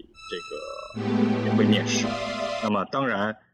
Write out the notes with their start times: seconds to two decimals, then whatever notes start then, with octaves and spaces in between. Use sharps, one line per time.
0.13 E6
0.93 A2 G#3 A3 B3 G4
1.98 D5 E5 F5 C6 D#6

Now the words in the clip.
这个也会面世。那么当然，